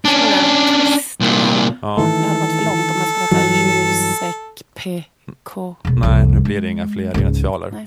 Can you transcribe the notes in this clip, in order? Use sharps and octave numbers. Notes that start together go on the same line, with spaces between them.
C#4 D4
C2 A#2
D#3 E3 A3 A4
G2 E3 F#3
E1 B1
C2 F2
G#3
C#2 G#2